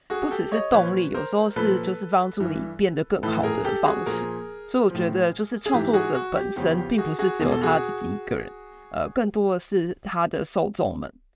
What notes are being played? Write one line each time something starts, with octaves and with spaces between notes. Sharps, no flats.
F#4 G#4
G4 A4
C#5 D#5
A#2 F3 B4 C#5
A#4 C5
A#2 F3 A4 B4
G2 E3
A2 E3 A4 B4
G#4 A#4
G4 A4
F#4 G#4
A#2 F3 G#4 A#4
A2 F3
G#4
G#2 E3 G4
F#4 G#4
F#4
G4
E2 C#3 F3 G4
G4
F#4 G#4
F#4 G#4
E2 B2 G#4
A4
F#4 G#4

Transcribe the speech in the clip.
不只是动力，有时候是就是帮助你变得更好的方式。所以我觉得就是创作者本身并不是只有他自己一个人，呃，更多的是他的受众们。